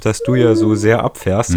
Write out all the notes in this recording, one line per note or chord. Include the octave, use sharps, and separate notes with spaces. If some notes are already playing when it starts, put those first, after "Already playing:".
A#4
C#5
D5
E4